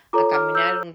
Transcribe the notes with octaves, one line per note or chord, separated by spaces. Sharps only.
F4 A4 C#5 A#5 D6
D6 F6
E6 G6